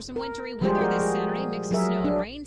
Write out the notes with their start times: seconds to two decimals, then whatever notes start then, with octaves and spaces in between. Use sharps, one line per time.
0.16 A#4
0.61 F3 G3 G#3 G4 G#4 C5
0.78 F#4 A#4
1.01 G#4
1.71 F#3 G#4 A#4 E5
2.05 D4